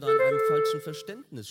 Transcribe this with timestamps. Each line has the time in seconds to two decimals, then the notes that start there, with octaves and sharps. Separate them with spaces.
0.07 A4
0.19 C5
0.31 A4